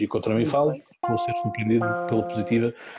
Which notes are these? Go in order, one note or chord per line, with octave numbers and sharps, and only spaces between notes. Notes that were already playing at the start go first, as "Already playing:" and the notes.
F4
F3